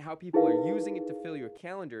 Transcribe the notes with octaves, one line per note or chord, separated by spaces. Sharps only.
D#4 E4 G#4 A#4 B4 F5